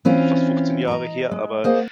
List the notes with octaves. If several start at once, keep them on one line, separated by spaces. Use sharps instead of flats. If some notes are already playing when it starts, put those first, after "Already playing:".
E3 C4 C#4 F4
D#5 A#5
G#3
A#3 G#4 C5 D#5 F#5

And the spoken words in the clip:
fast 15 Jahre her, aber